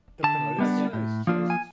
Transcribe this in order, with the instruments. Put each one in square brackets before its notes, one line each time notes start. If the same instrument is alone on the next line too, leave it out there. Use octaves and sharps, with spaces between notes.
[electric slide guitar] D3 A5
G3 B3 D4
A2
F3 A#3 D4 F4
G#5